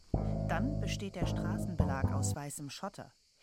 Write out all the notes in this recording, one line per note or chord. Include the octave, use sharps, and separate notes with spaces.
G#1 A2
G#1 A2 D#3
F2
G2 E3 B3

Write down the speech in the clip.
Dann besteht der Straßenbelag aus weißem Schotter.